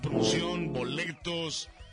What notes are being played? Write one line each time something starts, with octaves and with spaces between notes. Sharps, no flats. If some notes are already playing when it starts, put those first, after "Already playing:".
A2 C3 F3 A3 D4 G#4